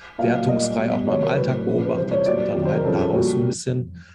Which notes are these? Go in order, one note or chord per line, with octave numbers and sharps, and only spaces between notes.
A#2 F#3 F5
A#2 G3 D#5
B2 G3
C3 D#3 F#3 C#5
A#4
C5
A2 F#3 B4
C#3 F3
B4
C3 E3 G3 C5
C#5
A#2 F#3 D5
C3 D#3 F#3
C5
A#4
C#3 F3 A4
A#2 G3 F#4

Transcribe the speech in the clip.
wertungsfrei auch mal im Alltag beobachtet und dann halt daraus ein bisschen